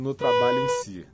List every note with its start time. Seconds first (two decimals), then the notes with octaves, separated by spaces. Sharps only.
0.21 B4